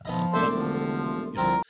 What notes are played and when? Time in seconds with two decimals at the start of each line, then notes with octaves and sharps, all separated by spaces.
0.05 F3 B3 D#4 A#5
0.34 E1 C2 A3 A4 C5 E5 D6
0.51 D3 F3
1.37 C2 D3 F3 C4 A#4